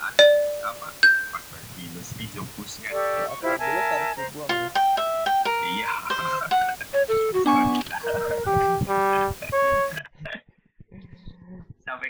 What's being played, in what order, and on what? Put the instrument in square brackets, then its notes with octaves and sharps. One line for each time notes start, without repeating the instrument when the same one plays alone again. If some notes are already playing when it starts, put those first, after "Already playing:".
[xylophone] D5
G6
[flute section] G4 A4 D5 C#6
C#6
E4 F4 G4 C5
A#4 E5 G#5 A5
C5 A#5
[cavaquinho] F4
G5
E5
G5
A#4
C5
F#5
[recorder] C#5
A4
F#4
[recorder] B3 [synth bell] D4 G#5 C#6
[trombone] A#4
G4
G3
C#5